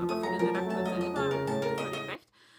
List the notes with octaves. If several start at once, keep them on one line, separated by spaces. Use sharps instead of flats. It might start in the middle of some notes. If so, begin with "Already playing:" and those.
Already playing: F3
A3 D#6
F#3 A#5
F3 A#4
F#3 A5
A3
F#3 A5
F#3 D#5
F3
D#5
C#3 A5
C#3 A#4
A2 A5
A#4
D#5
D#5